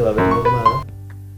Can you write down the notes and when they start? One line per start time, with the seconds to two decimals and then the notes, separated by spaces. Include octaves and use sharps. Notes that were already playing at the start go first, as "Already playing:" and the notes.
0.18 F#2
0.31 C#6
0.45 B4
0.66 C6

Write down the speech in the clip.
va a ver mermada